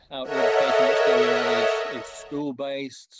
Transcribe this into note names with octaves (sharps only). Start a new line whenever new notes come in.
A4 A#4 C#5 D#5 E5 F#5